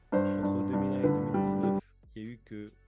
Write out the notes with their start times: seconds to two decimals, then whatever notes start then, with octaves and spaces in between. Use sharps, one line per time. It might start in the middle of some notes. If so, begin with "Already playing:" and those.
0.12 G2 C5
0.43 G2
0.73 G2
1.03 D3 B4
1.34 G3
1.63 G3